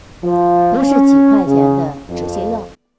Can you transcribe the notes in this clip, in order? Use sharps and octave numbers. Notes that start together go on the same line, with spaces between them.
F3
C#4
C#3
F2